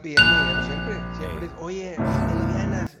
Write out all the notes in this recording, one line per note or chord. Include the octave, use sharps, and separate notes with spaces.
A#1 G#5 F#6 F7
G1 C2 A2